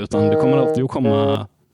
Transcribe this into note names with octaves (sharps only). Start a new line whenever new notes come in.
D#3
C#3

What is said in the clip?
Utan det kommer alltid att komma